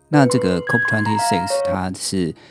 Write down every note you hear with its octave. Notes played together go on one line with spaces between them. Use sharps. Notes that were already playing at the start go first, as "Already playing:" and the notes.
B4
C6
G#6
C6
A#5
F5
C#5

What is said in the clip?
那这个 COP twenty six 它是